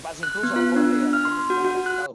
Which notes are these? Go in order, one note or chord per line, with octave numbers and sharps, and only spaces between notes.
F#6
B3
F4
D4
F6
C6
F#4
F#4
F#6